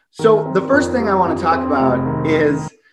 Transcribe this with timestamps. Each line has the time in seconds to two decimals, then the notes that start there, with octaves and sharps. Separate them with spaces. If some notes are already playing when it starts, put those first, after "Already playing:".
0.19 D#3
0.46 C4
0.72 F2
0.99 G3
1.26 F2
1.52 C4
1.80 F1
2.06 D#3
2.32 D#3